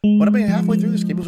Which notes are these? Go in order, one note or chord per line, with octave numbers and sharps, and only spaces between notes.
G#3
F3
G#3